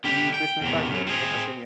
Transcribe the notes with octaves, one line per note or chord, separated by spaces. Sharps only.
D3 G4
G5
E2 C3
F#2 F#3
C4 G#4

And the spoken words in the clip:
и точно так же вот в отношении